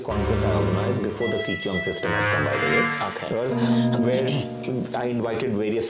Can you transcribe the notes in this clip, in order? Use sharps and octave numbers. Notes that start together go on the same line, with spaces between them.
D2 G#2 G3
E5
G#2
D3 A#3
D2 B2 A#3 D#5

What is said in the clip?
conference I organized before the Sikyong system had come, by the way. Okay. where I invited various